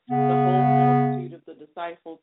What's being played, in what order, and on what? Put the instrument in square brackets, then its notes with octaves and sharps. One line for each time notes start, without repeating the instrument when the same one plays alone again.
[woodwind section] C#3 B3